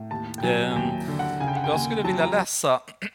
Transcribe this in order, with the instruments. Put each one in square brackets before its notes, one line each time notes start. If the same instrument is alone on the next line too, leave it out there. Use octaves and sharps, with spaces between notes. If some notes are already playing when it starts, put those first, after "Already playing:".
Already playing: [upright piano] A2
D#2 A5
G5
F#3 G#5
G#5
D#2 G5
D3
F#5
C#3 G#5
G5
F#5
G5
D#2 G#5
F#3 A5
A#5